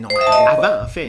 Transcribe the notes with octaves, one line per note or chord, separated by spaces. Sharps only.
C5
D#6
E5
A5
D#5